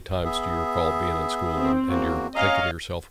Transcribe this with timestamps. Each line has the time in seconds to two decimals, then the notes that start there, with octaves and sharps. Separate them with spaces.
0.24 B3 G#4 E5
1.57 C4
1.89 E2 A#3 F#4
2.36 C#4 C#5 D#5 F5 A#5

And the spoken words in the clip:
times do you recall being in school and, and you're thinking to yourself,